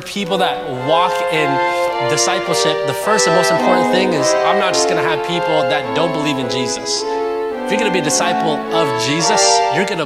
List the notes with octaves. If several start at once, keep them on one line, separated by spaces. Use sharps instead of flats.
D4 F#4 B4
G#4 C5 F5 A5
F4 G#4 C5 F5 A5
F4 A#4 D5 F5
G4 A#4 D5
G4 B4 E5 A5
B3 D#4 G#4 C5
E4 G4 C5 D#5 F#5
C#4 F4 A4
G#4 C5 F5 A5
C4 E4 A4 C#5
E4 G#4 B4
C#4 F4 A4
B3 D4 G4 C5
A3 C#4 F#4
E4 A4 C#5
G4 A#4 D5 F5 A5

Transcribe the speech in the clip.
people that walk in discipleship, the first and most important thing is I'm not just going to have people that don't believe in Jesus. If you're going to be a disciple of Jesus, you're going to